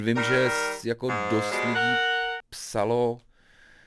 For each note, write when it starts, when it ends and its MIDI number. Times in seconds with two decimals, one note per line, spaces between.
0.16 0.73 51
0.16 0.73 55
0.16 0.73 70
1.09 1.49 44
1.52 1.69 47
1.52 1.69 53
1.52 1.69 55
1.52 1.69 56
1.75 2.35 70
1.75 2.35 78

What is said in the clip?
Vím, že jako dost lidí psalo,